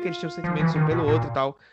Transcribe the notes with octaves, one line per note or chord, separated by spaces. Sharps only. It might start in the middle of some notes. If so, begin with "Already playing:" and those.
Already playing: F4
F3
E3
D#3
B2
A#2